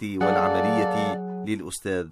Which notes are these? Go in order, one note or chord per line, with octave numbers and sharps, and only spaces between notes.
F#3 A#3 G#4 A4 D5 F#5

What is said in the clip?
والعملية للأستاذ